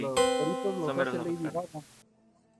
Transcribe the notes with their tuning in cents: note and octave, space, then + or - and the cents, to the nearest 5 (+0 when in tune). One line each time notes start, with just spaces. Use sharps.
C4 -10 B4 +0 C6 -5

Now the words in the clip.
los coritos los Summer hace of Love, Lady claro. Gaga.